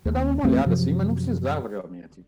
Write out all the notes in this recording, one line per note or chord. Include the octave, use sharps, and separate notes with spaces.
D#2
G#1 E2 A3 C4
F#2 C3 F3 F#3